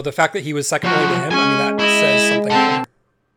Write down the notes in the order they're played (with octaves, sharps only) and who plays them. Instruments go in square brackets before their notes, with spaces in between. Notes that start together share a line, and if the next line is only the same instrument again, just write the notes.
[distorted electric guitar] F3 F#3 [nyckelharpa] F#4
[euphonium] G#3 [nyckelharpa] C#4 [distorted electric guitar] G#5
[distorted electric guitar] E4 [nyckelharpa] D#5
[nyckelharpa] C4 A5 [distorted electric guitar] A4 F#5